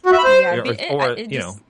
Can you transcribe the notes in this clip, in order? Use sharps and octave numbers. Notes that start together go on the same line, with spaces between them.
F#4
E5
B5
C5